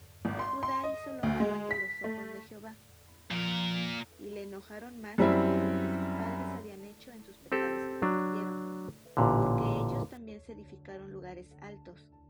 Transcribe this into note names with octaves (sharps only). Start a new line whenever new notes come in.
G#1
C6
C6
D#5
D2
G#3
B6
A3
A#2 F3 A#4
F#2 G3 C4 E4
C4 G4 A4
F#3 D4
A1 A#2 D3